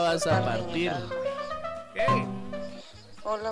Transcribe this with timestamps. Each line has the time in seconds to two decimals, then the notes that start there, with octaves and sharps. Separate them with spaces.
0.21 D5
0.30 A2 F#3 B3 D#5
1.11 C5
1.25 C#5
1.38 D5
1.50 D#5
1.64 E5
2.08 B2 G3 B3
2.53 D5